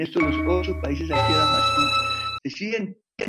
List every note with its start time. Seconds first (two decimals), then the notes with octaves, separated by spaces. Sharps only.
0.20 D#2 D#4
1.13 A2 C#5 G5 E6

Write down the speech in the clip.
estos los ocho países aquí del Amazonas, deciden